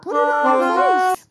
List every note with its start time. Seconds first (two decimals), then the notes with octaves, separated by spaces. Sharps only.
0.12 D4
0.44 C4
0.59 F4
0.76 F#4